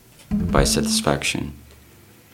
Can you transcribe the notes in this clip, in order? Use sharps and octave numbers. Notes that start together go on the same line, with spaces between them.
G#3
F2
G#3
A3